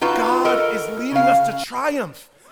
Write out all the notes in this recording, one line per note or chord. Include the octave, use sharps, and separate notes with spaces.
D#4 F4 F#4 B4
A4 A#4 D#5
C#3 F5